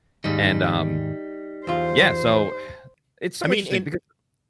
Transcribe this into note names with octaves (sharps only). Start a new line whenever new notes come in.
D#2 G#2 G3 D#4
E2 F4 C5